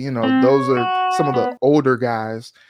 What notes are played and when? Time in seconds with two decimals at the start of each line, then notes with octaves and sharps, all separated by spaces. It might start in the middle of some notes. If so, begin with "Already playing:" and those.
0.23 C4
0.48 C#5
0.77 F#4
1.34 B3